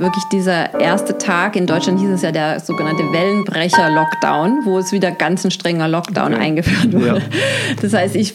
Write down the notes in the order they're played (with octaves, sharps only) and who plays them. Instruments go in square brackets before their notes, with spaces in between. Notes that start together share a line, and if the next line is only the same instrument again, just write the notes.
[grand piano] A5 D6
B3 D4 A4 C#5 D5
C#3 D#4
[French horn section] A#2 F#3 G#3 [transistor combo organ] C#6
[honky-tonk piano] A#5 G6
[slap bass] A2 C#3 E3 D4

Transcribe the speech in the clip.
wirklich dieser erste Tag. In Deutschland hieß es ja der sogenannte Wellenbrecher-Lockdown, wo es wieder ganz ein strenger Lockdown okay. eingeführt wurde. Ja. Das heißt, ich